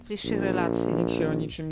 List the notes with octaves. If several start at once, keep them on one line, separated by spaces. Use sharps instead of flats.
A#1